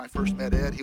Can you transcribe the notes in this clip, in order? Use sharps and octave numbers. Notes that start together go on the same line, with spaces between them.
G3
D#3